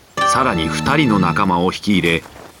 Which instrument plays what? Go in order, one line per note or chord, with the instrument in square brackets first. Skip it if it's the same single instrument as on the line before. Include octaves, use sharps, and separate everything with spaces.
[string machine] D#2 A5 E6 [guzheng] D5 G5